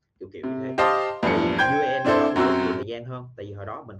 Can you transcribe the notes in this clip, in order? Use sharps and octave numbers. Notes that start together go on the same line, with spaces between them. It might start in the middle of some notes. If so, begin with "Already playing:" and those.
C3
G4 C5 D#5 F5 A5 D6
E2 G2 F3 C#7
C5 G5 G6 G#6
C4 D4 E4 A4 C5
F#2 F#3 C4 F#4 E6